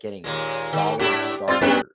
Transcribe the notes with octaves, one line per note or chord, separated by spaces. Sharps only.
D#2 A#2 G#3
D#3
G#2 D4 E4 G4
C4 F4 D5 C6 A6
F#2 G3 B3 C#4 F#6